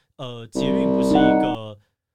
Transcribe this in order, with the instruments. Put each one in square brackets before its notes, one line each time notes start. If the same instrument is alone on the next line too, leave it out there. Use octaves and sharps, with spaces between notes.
[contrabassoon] C2
[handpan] D#4 F#5